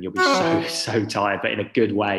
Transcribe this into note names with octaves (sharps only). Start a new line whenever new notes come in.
F#4
C#4
F#3
E3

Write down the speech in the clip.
You'll be so so tired, but in a good way.